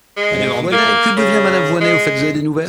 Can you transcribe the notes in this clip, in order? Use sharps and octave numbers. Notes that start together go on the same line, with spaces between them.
G#3
A#3
C#3
G#3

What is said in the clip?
que devient Madame Voinet Au fait, vous avez des nouvelles?